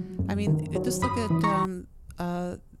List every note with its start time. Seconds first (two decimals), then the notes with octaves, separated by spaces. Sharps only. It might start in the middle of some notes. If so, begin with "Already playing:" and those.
Already playing: F#3
0.19 F#2
0.47 D#3
0.75 F#3
1.02 F#2 B5 D#6
1.30 E3
1.44 A#5 C#6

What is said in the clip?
I mean, it- just look at um, uh,